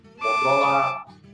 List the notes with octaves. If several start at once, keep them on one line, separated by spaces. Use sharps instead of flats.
A5 D6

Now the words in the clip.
controlar.